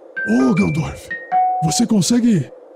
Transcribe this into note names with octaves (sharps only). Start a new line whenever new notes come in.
G6
A4
D7
A#6
F#5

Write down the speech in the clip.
Ô, Grandorf, você consegue